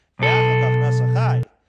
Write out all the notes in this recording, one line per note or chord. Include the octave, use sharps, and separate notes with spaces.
B1 A4